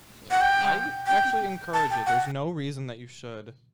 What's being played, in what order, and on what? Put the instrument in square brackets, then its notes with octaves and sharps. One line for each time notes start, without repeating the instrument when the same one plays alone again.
[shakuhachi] F#5
G5
G5
A5
G5
F#5